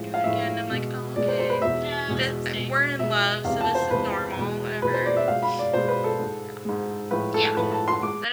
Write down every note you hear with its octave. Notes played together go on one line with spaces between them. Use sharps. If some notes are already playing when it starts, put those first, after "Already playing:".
Already playing: A2 F3 G#3
F5
A2 F3 G#3 E5
B2 G#3
B2 G#3 D5
C5
C5
B4
E2 B2 G#3 E5
E2 B2 G#3
B2 G#3
B2 G#3 E5
E2 C3 G#3 F5
A5
C5
E2 C3 G#3 B4
E2 B2 G#3
E2 B2 G#3 B4
C5
D5
E5
B2 G#3 F5
B5
D5
B2 G#3 C5
B4
A4
G#2 G#3
G#2 G#3
A2 F3 G#3 B4
A4
A2 F3 G#3 B4
A5
C6
G#3 D6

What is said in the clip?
do it again." I'm like, "Oh, okay. Yeah. This, that's a mistake. we're in love, so this is normal, whatever." Yeah. Yeah. Then